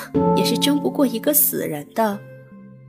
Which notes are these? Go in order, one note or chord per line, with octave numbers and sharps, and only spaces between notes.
F3 C#4 A4